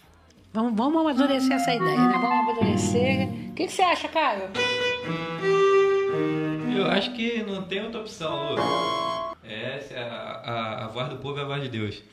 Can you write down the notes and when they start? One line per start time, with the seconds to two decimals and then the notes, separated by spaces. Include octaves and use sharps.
1.15 C4
1.28 C4
1.51 F5
1.65 E3
1.80 F#4
1.94 B3
2.14 C6
2.30 A5
2.61 G2 A#2 D#3 F#3 A#3 F4
4.55 B4
5.04 E3
5.42 G4
6.09 D#3
6.63 B3
8.28 E4
8.57 A#1 A#2 C#3 E4 C6 C#6